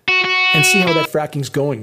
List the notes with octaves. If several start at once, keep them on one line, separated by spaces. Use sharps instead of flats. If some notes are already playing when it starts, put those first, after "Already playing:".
F#4
F#4
E4